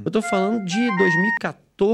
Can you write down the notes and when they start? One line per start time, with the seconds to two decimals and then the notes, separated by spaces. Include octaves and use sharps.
0.23 F5
0.72 G5
0.89 C6
0.97 A#5
1.22 A#5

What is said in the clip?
Eu tô falando de 2014